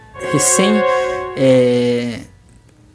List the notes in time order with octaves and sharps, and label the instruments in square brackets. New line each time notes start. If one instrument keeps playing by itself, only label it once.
[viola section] F#4 C5 C#5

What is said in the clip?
recém é,